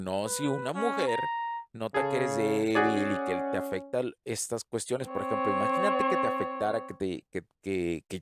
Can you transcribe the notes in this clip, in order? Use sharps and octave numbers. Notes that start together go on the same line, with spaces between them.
B4
C#4
A#5
C#3 G#4 A4
C#4 F#4 G#4 D5
C4 C#5